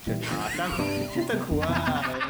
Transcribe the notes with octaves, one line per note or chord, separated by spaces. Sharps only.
A#2 E3 G3
D3 F3
D3
F2
G2 C3
C3
C3
C3
F2 D3
C3 E3
C3